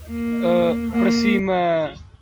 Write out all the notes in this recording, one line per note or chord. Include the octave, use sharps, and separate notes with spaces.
A#3
A#3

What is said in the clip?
uh, para cima